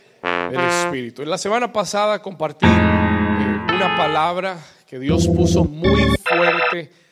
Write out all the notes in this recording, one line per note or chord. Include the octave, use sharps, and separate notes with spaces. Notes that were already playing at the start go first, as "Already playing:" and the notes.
F2
F3
F2 A2 G#3 D#4
G#4 A4
E2 G2 E3 F3
D2 A2 G3 C#4 C#6 A6
B4 D#5 F5 G5 A5 E6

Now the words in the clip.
del Espíritu. En la semana pasada compartí eh, una palabra que Dios puso muy fuerte